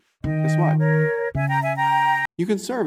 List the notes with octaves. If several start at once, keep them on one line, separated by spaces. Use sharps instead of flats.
D#3 D#5 G5
A#4 C#5
C#3 E5 G#5
G5 A#5
E5 G#5
G5 A#5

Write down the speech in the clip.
guess what? You can serve.